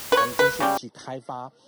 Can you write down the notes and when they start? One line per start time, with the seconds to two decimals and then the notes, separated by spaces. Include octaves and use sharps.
0.12 B4
0.17 C#5
0.39 B4
0.60 C#3 G3